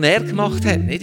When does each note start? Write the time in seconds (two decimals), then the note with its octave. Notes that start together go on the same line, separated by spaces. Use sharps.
0.17 D3 F4
0.35 A3
0.41 F#4
0.53 F#2
0.64 E4
0.69 F3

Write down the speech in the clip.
die er gemacht hat, nicht